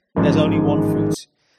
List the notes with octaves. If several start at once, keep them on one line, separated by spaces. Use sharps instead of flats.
A1 G#2 D#3 F3 G#3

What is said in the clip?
there's only one fruit.